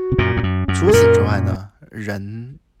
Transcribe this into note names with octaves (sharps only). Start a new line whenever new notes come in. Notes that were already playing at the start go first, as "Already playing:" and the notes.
Already playing: F#4
C3
F#2 A#2
F2
F#2
F#2
C3 G#4
F#2 A#2 A#4